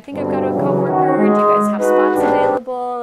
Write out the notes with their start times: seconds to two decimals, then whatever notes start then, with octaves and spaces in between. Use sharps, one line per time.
0.13 G2 B2 D3 G3 C4
0.54 C#3 E3 F#3
0.87 D#3 C#4 F#4
1.18 G#3
1.79 G#3 D#4 F#4 B4
2.15 A1 G#2 D4 G4 B4